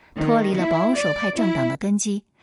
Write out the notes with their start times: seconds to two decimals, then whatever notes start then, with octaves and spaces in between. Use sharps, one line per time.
0.17 D#3
0.57 E4
0.97 D5
1.37 E4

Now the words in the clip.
脱离了保守派政党的根基。